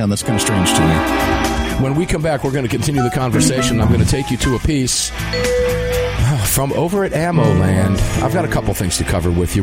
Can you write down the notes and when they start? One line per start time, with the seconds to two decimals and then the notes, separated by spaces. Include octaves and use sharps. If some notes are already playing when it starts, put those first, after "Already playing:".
0.24 A#3 C#4 D#4 E4 G4 G5
2.97 F#5 E6
3.33 D#3 B3 C4 D#4
3.56 C3 B3 E5 E6 B6
3.80 E2 G#2 B2 F3
4.13 G#5
4.42 C6 G6 C7
5.33 B4
7.33 D3 E3 F3 B3
7.76 A2 A3 C#5 D#5
8.18 E4